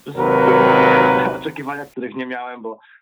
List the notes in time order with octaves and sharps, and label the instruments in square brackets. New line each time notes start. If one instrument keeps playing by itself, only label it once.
[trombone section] G#1 D#2 C3 F#3 A#4 B4